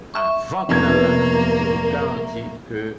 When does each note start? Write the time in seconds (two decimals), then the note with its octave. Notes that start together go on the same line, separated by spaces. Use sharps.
0.14 E5 C#6
0.69 F1 A#3 B3 G#6